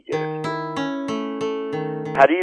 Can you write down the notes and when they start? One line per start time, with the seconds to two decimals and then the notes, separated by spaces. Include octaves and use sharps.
0.12 D#3
0.44 E4
0.76 C#4
1.08 A3
1.41 A3
1.73 D#3
2.05 D#3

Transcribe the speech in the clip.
گرفته. پری